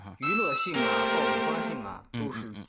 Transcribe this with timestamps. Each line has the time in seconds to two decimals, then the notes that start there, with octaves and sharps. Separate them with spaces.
0.23 E6
0.75 A3 A#3 G4 A#4 C5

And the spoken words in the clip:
娱乐性啊、爆米花性啊，都是